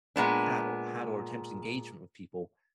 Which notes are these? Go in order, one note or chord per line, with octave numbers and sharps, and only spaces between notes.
A#2 G#3 B3 D4